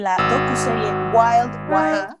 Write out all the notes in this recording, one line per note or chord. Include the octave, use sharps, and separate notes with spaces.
G#1 F#4 E6
D#4